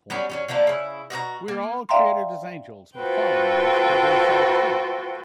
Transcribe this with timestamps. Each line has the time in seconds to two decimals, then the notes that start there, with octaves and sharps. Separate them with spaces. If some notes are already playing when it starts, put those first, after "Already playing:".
0.10 F#3 G3 B3 C#4
0.29 F#3 G3 C#4
0.48 D3 F3 A3 A#3
0.67 C#3 E4
1.10 B2 F#4 G#4 A#5
1.48 A#3
1.89 D5 E5 F5 G5 A#5 C6
2.97 F4 F#4 A4 B4 C5 G5